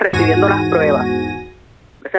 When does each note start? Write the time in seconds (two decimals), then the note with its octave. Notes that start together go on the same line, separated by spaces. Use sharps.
0.13 E2 G#2 F#4 G#5 A#6 D#7